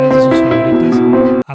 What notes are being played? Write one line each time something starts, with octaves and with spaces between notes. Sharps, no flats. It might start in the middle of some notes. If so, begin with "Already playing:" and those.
Already playing: C4
C4
E4
E4
B2
B2
C4